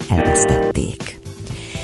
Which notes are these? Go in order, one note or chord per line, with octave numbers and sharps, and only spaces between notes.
D#2 D#3 G3